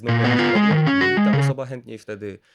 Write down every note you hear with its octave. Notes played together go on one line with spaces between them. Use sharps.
A#2
B3
F4
G#3
D#3
C#4
F#4
G#3
C#3